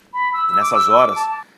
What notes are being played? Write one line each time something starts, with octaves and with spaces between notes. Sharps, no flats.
B5
E6
E6
D6
E6
D6
A5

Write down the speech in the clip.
E nessas horas,